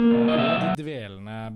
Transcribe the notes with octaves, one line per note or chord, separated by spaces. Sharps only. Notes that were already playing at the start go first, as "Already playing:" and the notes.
Already playing: A#3
B2
D#5
F#3 E5